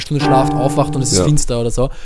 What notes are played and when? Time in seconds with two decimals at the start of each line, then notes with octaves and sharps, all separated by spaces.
0.20 D3 D#3 D4 G4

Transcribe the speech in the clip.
Stunde schlaft, aufwacht und es ist. Ja. finster oder so.